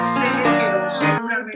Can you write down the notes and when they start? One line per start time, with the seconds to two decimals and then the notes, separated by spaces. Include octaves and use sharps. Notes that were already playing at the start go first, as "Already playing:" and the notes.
Already playing: A#2 F3 A#3
0.16 C#4
0.25 C4
0.34 C#4
0.44 F#2 D#3 F#3 A#3 D4
1.01 D#3 G#3 D4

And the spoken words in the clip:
sé, pero Ay, seguramente